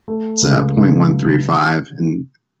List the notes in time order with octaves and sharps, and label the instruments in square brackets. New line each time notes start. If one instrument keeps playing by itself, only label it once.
[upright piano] A3
C#2
C#2
F#3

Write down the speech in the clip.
It's uh, 0.135, and